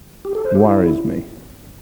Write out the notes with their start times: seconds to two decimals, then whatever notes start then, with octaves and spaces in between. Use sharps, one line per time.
0.25 G4
0.35 A4
0.45 C5
0.55 G4
0.65 E4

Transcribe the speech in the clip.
worries me.